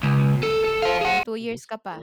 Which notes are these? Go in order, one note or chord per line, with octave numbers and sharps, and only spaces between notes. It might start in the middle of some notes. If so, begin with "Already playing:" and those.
C#2
A4
A4
C5 F5
G#4 F#5